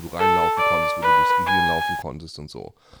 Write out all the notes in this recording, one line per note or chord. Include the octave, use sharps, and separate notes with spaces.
A4
D5
B4
G#5